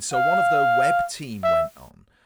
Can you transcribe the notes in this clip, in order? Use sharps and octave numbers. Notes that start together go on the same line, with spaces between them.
F5
E5